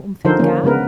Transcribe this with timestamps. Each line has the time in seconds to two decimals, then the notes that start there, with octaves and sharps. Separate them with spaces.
0.25 D3 F3 D#4 A4 A#4 C5
0.39 D3 D#3 F3 A#3 C#4
0.63 C#3 G#3 B3 A#4 B4